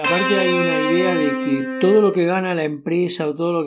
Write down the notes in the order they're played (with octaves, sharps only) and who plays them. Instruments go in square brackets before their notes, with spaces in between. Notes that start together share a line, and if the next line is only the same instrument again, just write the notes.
[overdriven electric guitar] C4 C5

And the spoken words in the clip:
Aparte hay una idea de que todo lo que gana la empresa o todo lo